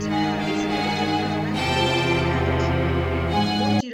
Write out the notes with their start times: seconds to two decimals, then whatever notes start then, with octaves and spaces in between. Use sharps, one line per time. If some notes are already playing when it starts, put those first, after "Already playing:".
Already playing: G2 D#3 G#3
0.09 F#5 G#5
0.39 F5 G5
0.68 F#5 G#5
1.55 E2 C3 F3 G5 A5
3.30 G#2 F3 G#3 F#5 G#5